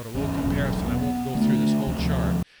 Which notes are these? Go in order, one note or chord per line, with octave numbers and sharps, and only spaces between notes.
G#1 E2 C#4
E1 B1
B3
D3 A3
D2 C3 F3 C4